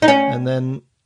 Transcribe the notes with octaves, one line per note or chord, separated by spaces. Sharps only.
D#4
C#4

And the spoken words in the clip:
And then